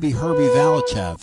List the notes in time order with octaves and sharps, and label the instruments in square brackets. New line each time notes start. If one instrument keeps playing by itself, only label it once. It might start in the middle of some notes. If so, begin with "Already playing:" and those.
[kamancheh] B4